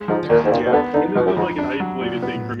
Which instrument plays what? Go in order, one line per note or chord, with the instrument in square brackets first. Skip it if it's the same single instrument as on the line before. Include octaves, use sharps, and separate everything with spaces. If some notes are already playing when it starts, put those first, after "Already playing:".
Already playing: [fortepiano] G#3
[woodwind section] G#2 [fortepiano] F3
[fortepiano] D#2 [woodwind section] A#2
[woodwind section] G#2
[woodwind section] A#2 [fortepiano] D#3
[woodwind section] B2
[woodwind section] D3 [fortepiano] B3
[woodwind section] D3 [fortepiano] D#4
[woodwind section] B2 [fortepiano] F3
[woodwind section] F#2
[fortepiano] F2 [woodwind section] G#2
[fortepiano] D4
F#3
A#2
B3